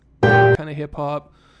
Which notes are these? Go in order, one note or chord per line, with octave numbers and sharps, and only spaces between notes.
A#2 G4 G5